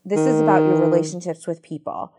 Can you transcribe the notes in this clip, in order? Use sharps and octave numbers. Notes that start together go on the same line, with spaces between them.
D#3